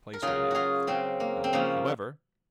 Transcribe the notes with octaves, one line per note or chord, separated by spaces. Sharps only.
A#4
C#3 F#3 F4 G#4
F4 F#4 G#4
C#3 F#3 C4
A#3
C4
C#3 F3 A#3 C#4